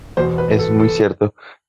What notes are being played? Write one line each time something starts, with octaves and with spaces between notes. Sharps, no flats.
E2 B2 C5
B4
A4
A4